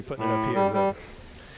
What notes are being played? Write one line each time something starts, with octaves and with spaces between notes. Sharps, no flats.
A2
G3
G3